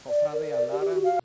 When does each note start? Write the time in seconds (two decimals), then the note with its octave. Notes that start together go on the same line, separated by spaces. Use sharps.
0.08 D5
0.33 A#4
0.51 D5
0.72 G4
0.91 F#4
1.04 F5